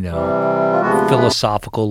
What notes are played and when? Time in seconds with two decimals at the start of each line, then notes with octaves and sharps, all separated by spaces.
0.09 C3 E3 G3
0.73 F4
0.80 D2 C3 F3 G#3 B3 F#4
1.16 B4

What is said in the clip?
know, philosophical